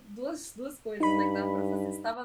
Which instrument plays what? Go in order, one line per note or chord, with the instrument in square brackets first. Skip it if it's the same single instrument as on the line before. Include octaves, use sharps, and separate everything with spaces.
[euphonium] G2 [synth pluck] D#4 B5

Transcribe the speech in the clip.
duas, duas coisas, né, que dava pra fazer. Você tava